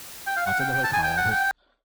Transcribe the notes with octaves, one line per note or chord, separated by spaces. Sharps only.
G5
F5
F#5
G5
G5
A5
G#5
G5
F#5
G5